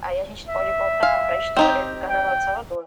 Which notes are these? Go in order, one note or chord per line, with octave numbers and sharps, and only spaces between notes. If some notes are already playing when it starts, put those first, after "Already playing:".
E5
F5
C4 D#4 G4
G5